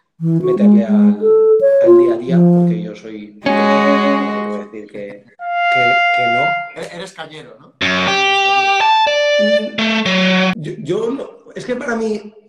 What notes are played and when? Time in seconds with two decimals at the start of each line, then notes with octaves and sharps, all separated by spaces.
0.21 E3
0.42 F#4
0.58 G#3
0.87 G#3
1.22 A4
1.61 C#5
1.86 F4
2.28 F3
3.46 G#3 C#4 F#4
5.42 F5
7.82 F#2
8.07 G4
8.81 A5
9.07 D5
9.79 A3
10.06 F#3